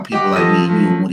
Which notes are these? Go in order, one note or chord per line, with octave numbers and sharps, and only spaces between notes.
G4 D#5 F#5 D6
F3 A4 D#6 A#6 D#7
F3 A3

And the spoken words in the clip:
people like me and you and what